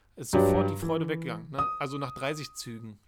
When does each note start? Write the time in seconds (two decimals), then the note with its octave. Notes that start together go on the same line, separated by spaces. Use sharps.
0.33 G2 F#3 D4 G4
0.82 E3
1.59 D#6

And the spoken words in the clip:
ist sofort die Freude weggegangen. Ne? Also nach 30 Zügen.